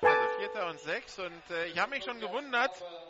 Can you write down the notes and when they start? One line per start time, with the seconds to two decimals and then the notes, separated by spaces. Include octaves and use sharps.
0.03 A4 B4 G#5 A5 D6